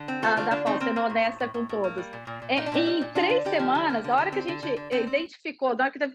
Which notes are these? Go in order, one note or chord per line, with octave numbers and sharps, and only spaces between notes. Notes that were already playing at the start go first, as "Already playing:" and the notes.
Already playing: D3
C4
A3 F4 A4
D3 D4 F4
D3 D4 F4
A3 C4 D#4
A#3 C4
A#3
A2
A2
A2
A2
A2
A#3
G3
A#2
A#2
A#2
A#2 D#4
D4
A#2 C4 D#4
G3
A#2
D3 D4 F4
D3
D3 D#4 G4
F3
D3
A#3
D3
D3
C4
D3
D3
D3
D3 C4
C4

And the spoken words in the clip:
uh, da pauta, sendo honesta com todos. É, em três semanas, a hora que a gente identificou, na hora que teve o